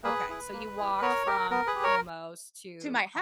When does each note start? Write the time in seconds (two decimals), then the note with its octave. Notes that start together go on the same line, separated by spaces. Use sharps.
0.04 A#3 G#4 B4
0.29 E4 G#4
0.53 A#3
0.78 E4 G#4
1.01 B3 A#4 C#5
1.26 G4 A#4
1.51 B3 A#4
1.67 G#4 B4
1.76 G4
1.83 A#4 C#5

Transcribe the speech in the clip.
Okay. So you walked from Como's to to my home.